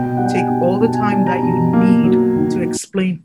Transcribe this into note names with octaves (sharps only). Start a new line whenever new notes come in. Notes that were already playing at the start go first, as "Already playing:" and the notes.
Already playing: B2 G5
G3 F#5
G5
G#5
B2
B2 A5
G#5
A5
G3
A#5
B2
A#3
F#3
D#3